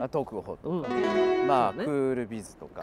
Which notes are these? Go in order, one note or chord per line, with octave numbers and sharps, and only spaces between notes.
B3
F#4
G#3
E4
F#4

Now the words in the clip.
あ特保とか、うん。まあ、クールビズとか。